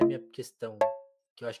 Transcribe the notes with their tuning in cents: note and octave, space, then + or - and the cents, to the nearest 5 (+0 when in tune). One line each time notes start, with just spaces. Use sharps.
A3 +35 F4 -35 D#5 +0
C#5 -15 E5 +40 A5 +0